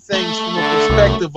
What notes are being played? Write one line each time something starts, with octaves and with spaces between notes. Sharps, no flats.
A3
D3 A4
C2 F#2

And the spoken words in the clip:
things from a perspective